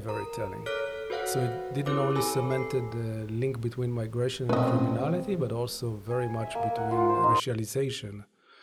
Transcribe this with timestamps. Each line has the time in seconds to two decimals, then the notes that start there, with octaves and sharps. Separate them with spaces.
0.09 A#4 A#5
0.66 A4 C#5 F6 F#6 B6 D7
1.10 F#4 B4 C5 F5 F#5 F#6
1.86 C4 E4 G4 B4 C#5 D6
2.15 A4 G#5 A5 B5 E6
2.50 C7
4.49 B2 A3 C4 C#4 B4 D#5
6.11 G#5
6.40 E5
6.55 A#3
6.77 F#5
6.91 F4
7.10 C5
7.24 D#4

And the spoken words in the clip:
very telling. So it didn't only cemented the link between migration and criminality, but also very much between racialization